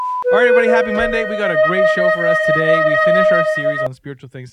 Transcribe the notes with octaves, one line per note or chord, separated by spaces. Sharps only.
B4
D#5
D#5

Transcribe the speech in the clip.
All right, everybody, happy Monday. We got a great show for us today. We finish our series on spiritual things.